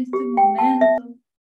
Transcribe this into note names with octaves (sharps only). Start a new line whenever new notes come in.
G4
G5
A5
E5